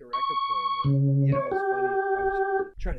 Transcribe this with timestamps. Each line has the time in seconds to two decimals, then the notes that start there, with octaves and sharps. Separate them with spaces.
0.13 C#6
0.84 C#3
1.32 C#5
1.52 G4